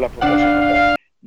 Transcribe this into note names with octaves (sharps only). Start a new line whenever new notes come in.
D4 D5 F5 F#5
F5